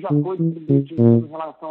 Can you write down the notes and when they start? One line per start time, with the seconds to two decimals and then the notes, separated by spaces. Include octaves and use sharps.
0.10 D3
0.39 E3
0.69 C#3
0.98 A#2